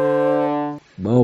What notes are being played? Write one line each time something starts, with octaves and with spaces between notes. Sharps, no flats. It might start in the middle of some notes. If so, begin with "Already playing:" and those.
Already playing: D3 C5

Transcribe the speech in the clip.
با